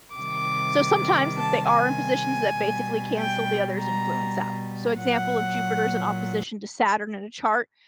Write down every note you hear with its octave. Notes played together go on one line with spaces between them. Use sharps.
C3 D#3 G3 D6
A5
G#5
B2 G3
G5
A#5
A#2 F#3 F#5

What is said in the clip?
So sometimes they are in positions that basically cancel the other's influence out. So example of Jupiter's in opposition to Saturn in a chart,